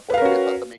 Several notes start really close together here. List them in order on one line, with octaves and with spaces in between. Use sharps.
B4 F5 A#4 C#4 F#4